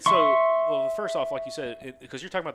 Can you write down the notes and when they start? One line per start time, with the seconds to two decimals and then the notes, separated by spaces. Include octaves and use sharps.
0.06 E5 C6 C#6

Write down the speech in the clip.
so well, first off, like you said, because you're talking about